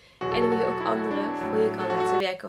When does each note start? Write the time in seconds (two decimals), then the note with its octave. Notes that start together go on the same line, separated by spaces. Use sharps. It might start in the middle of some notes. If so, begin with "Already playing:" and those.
0.21 E2 B2 F#3 F#4
0.31 A4
0.42 A4
0.52 F#4
0.80 E4
1.11 D4
1.41 A2 F#3
1.80 A4
1.90 F#4
2.00 F#4